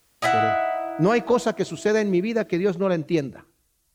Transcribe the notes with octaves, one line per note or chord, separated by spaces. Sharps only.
D#4 E4 E5 F#5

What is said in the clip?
por Él. No hay cosa que suceda en mi vida que Dios no la entienda.